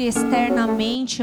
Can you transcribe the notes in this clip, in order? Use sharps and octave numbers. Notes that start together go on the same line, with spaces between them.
D#3 A#3 C#4 A4
F3
F#3
A3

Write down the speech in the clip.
externamente